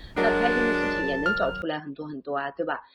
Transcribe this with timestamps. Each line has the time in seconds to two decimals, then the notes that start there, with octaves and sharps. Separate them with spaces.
0.17 F#3 G#3 D4 F#4 A#4 A5
1.26 F6